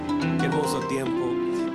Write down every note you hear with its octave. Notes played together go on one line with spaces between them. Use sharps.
E4
E3
F#4
A#4
C4
C5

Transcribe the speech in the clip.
qué hermoso tiempo.